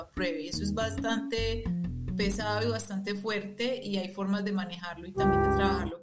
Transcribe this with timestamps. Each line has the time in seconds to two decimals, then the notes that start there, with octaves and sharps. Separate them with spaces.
0.17 D4
0.53 D#2
0.81 F#2
0.98 C#4
1.38 F#1
1.65 F3
1.84 E1
2.08 F#3
2.22 F#1
2.40 G#2
5.16 F#1 C#2 G2 G4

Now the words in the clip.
apruebe. Eso es bastante pesado y bastante fuerte y hay formas de manejarlo y también de trabajarlo